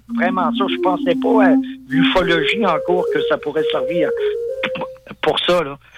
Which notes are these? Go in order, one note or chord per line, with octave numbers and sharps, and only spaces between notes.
A#3
C4
A#3
C4
F4
D4
C4
C4
G4
G#4
A#4
C5
G#4
A#4
G#4
A#4
A#4
C5
C5
A#4
G#4
A#4
C5